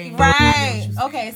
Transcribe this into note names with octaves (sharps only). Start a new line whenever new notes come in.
E2 E3 B4 E6
D#2 A#2 A#3 D4
G#2